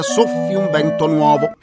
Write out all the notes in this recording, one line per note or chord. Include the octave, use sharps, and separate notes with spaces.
C#5
B3 D5
E3
E3
A3
A3
A3
E5